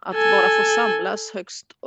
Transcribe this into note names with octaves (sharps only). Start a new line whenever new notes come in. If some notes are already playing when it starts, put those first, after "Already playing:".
A4 G#5